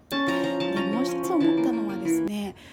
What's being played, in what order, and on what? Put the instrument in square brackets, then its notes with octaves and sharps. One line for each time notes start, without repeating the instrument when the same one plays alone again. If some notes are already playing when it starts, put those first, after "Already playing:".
[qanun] C#4 A5
F3 A#5
F3 A#5
F3 A5
C#4 A#5
F3
C#4
F3
E3 A5
A#3
A#3
A#3
E3